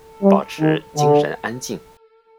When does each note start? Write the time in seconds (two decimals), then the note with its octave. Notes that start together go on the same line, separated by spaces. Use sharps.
0.22 G3
0.60 D#3
0.96 D3